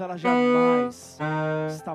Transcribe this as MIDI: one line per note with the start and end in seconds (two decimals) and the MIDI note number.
0.25 0.84 59
1.20 1.74 51